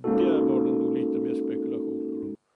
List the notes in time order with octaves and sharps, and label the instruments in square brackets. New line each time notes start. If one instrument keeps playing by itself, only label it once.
[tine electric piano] G#3 A#3 C#4 D#4 F#4 A4